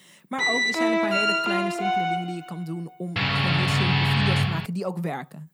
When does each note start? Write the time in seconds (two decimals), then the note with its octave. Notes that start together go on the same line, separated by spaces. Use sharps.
0.40 B6
0.77 E4
1.13 F6
1.49 F4
1.81 F#5
3.16 G2 C#3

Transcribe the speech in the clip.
Maar ook er zijn een paar hele kleine, simpele dingen die je kan doen om gewoon heel simpel video's te maken die ook werken.